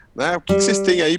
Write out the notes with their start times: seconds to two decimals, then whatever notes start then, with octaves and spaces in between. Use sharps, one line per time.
0.49 G3